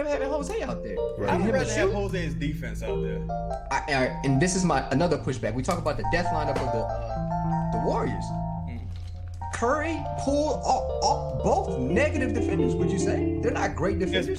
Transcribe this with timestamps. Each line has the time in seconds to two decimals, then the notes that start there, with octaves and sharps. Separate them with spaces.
0.13 A#1 A4 C5
0.41 F3
0.69 F3
0.97 A#1 A#4 D5
1.26 A#2
1.54 A#2
1.81 A1
2.09 E3
2.38 A1
2.67 A1
2.87 G4 A#4
2.94 E3
3.23 A1
3.29 D5 F5
3.50 A1 E5 G5
3.71 G5 A#5
3.80 A1
4.07 E3
4.28 F5
4.35 A1 E5 G5
4.63 A1
4.92 G2
5.20 A2
5.48 A1
5.76 A2
6.04 A2 G5 A#5
6.25 F5 A5
6.33 A1
6.46 E5 G5
6.60 A2
6.67 D5 F5
6.89 A1 E5 G5
7.09 E5 G5
7.16 E3
7.31 F5 A5
7.44 E3
7.51 G5 A#5
7.72 A1 F5 A5
8.02 A2
8.30 E3
8.57 F2
8.86 F2
9.14 F2
9.41 F2 G5 A#5
9.62 F5 A5
9.71 F2
9.84 E5 G5
9.98 D3
10.05 D5 F5
10.17 F5
10.26 D2 C5 E5
10.47 D5 F5
10.54 F3
10.68 C5 E5
10.82 D2
10.89 A#4 D5
11.11 D3 C5 E5
11.38 D2 A#4 D5
11.68 F3 G4 A#4
11.90 F4
11.95 F2 E4
12.16 D4 F4
12.23 F2
12.37 E4 G4
12.52 E3
12.59 F4 A4
12.79 C3 E4 G4
12.90 G4
13.00 D4 F4
13.08 F2
13.21 E4
13.37 C3
13.43 D4
13.64 E2 D4
13.85 E4
13.92 E2
14.06 D4 F4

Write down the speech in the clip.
of having Jose out there? Right. I would rather have Jose's defense out there. I, and this is my another pushback. We talk about the death lineup of the um, the Warriors. Mm. Curry, Poole, all, all, both negative defenders. Would you say they're not great defenders? Is